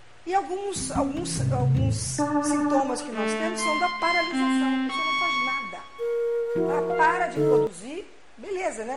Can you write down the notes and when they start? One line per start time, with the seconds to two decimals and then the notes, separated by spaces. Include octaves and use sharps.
0.76 E3 C4
0.95 C#4
1.17 E3
1.35 C2 G#2
1.60 C3
1.75 E2 A2
2.18 D4
3.14 A3
3.60 C6
4.01 C6
4.34 C4
4.92 C#6
5.99 A#4
6.55 F3 E4 F#4
6.90 F5
7.36 D3 D#4 A4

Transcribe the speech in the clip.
E alguns, alguns, alguns sintomas que nós temos são da paralisação, a pessoa não faz nada. Ela para de produzir, beleza, né?